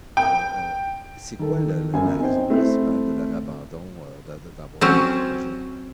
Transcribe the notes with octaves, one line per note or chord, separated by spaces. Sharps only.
G5
D#3 A4
G1 F#2 G#5
C4 D#4 C5 G5
A3 C4 E4
F#3 C4 C#4